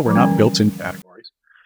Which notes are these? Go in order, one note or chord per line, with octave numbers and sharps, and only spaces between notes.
D3 E3 F3 G3 C#4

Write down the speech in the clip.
We're not built in categories.